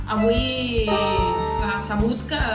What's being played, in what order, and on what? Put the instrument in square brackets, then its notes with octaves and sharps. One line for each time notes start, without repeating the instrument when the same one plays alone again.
[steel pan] E5
[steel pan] G4 D#5 [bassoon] A4 [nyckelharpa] A#5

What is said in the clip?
avui s'ha sabut que